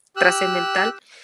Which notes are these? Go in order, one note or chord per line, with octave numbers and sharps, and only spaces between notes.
G4 E6 F#6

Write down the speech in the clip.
trascendental